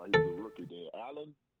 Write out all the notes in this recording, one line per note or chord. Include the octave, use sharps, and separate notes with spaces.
A4